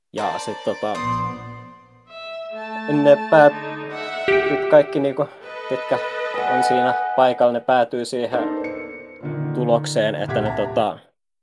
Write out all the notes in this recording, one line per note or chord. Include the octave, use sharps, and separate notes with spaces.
A#4 C5 D5 A5
A#1 B3 C5 C6 D#6
E5
A3 A5
D3 D#4
E5 F#5
G4 G5
A4 B4 D#5
F#5 G#5
B3 D4 D#4 A4 A#4 C5
C#7
A#2 D3 D#3
D#1 C2 G4 F#5 G#6 B6
A5 A#5